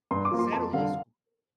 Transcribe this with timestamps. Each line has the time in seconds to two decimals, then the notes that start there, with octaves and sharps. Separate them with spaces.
0.11 G2 C6
0.25 D6
0.32 F3 A#3
0.39 C6
0.53 F2 A5
0.73 D3 G3 F5